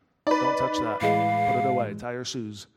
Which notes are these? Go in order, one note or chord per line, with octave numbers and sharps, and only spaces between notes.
D#4 B4 D5
A2 E3 G#3 F5